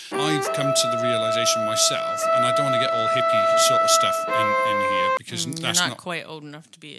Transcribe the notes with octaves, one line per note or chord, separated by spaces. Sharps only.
G4
E5
E5
C5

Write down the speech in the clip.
I've come to the realization myself, and I don't want to get all hippie sort of stuff in in here because Mm, that's not, not quite old enough to be